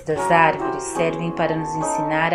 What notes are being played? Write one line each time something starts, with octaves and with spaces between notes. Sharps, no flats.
F#3 C#4 A#4
E4 F#4 G4 C5
B3 C#4 G#4 C5
A5
C#4 D#4 A4 C5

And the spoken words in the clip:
das árvores servem para nos ensinar